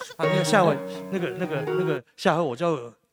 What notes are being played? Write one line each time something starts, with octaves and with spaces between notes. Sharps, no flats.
D#3 A#4 C#5
D#3
F#2
F#2
F#3
D#3
G#4
D#3 F#4 A#4